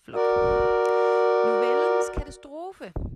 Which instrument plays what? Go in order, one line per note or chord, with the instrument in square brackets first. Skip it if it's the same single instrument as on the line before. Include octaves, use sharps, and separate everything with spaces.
[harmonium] F#4 A#4 D5